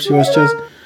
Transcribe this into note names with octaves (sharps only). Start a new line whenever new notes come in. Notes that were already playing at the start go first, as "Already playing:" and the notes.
G4
F#5
E5
C#5
A#4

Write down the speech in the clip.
She was just